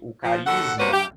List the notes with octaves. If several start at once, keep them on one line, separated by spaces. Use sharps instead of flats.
F3
D#2 F#4 A4 F#5
C3 A#3 C#4 F#4 B4 D5
G4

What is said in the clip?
o carisma